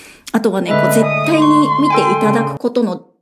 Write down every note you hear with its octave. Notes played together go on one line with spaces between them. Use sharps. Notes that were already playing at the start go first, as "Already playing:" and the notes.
A2 D3 G#3 B4 D#5 E5
D#6
C6 C#6
A4 G5 G#5
C#3 D4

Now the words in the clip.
あとはね、こう絶対に見ていただくことの、